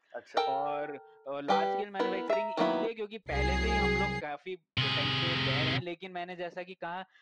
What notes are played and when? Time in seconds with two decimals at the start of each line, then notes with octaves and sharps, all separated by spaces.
0.37 A4 A#4 G5
1.48 G3 G4 B4
1.99 B3 E4 A#4
2.30 E5 A#5
2.57 D#3 F#3 A#3 B3 E4
3.32 C2 F#3 G#4 C7
4.78 C3 G#4